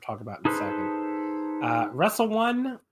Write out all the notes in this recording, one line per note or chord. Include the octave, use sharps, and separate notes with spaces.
D#4 G#4 A4 B4 C5